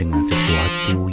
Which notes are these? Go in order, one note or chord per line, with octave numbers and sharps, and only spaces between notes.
D4
E3 F#3 D4
F3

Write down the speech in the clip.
dengan sesuatu